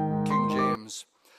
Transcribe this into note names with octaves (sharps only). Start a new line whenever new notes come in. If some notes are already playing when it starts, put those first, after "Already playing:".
Already playing: G#2 D#3 G5
G#2
G#2 C6
D#3
D6